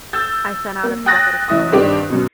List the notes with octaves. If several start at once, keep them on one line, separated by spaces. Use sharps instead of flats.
E6 G6 A6
A#3
G5 D#6 F#6 A6 A#6
A1 E4 D#6
G2 D#3 C4 D4 G4
F#2 B2